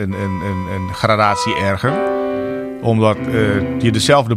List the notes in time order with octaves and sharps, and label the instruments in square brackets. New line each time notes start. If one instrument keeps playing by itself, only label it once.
[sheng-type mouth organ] C5 B5 D6
[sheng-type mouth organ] B4 E5 D#6 [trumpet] B5
[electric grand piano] C4 F#4 G4 D5
[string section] E2 [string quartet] C3 [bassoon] E3